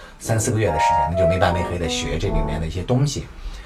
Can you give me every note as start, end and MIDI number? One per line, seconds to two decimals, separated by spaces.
0.23 0.51 36
0.23 0.51 43
0.68 1.05 74
0.68 1.05 75
0.68 1.05 77
0.68 1.05 80
0.68 1.05 82
1.13 1.49 76
1.50 1.70 34
1.50 1.70 54
1.50 1.70 74
1.50 1.70 82
1.82 2.10 59
2.23 2.58 44
2.23 2.58 49
2.23 2.58 52
2.23 2.58 54
2.23 2.58 57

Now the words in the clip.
三四个月的时间，那就没白没黑的学这里面的一些东西。